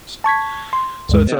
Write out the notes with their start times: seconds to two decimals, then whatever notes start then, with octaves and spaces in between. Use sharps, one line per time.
0.24 A5 C#6 G#6 B6
0.73 C6
1.09 D2 G2 G#3